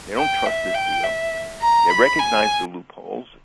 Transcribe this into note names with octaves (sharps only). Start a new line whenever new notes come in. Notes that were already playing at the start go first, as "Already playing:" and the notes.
G5
E5
G5
E5
A#5
B5
G#5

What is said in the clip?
They don't trust this deal. They recognize the loopholes,